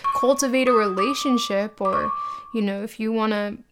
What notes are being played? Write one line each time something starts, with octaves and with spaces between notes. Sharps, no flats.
C#6
D#6
D6
D6
C#6